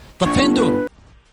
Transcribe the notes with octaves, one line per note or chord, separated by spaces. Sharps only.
A#1 C#6
G1
B4